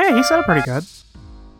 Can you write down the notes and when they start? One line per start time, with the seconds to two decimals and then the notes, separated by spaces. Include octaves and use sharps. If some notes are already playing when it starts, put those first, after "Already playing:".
0.10 D5 F5
0.48 F5 G#5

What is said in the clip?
yeah, he said it pretty good.